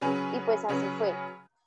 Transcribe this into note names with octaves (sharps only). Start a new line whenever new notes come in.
C#3 F#3 C#4 G#4 B4
C#3 F#3 C#4 G#4 B4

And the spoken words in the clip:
Y pues así fue.